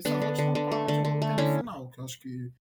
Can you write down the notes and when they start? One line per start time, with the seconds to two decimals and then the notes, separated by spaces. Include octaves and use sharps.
0.05 D3 B3 D4
0.22 D3
0.39 D3
0.55 D3
0.72 A3
0.88 D3
1.05 D3
1.22 A3
1.38 D3 C#4 E4